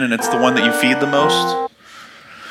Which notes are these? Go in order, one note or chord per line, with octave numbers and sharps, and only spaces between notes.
A#3 B3 A4 G5
D4 F#5
F3 C4 A#4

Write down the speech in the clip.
And it's the one that you feed the most?